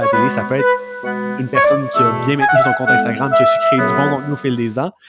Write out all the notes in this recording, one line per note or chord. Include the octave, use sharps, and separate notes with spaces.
C#5
B2 G#3 B3 B4
B4
B2 G#3 B3 F#5
C#5
D5
E2 B2 A3 E5
G#5
F#5
E5
F#5
A2 G#3 B3 F#5
E5
F#2 C#3 F#3 B3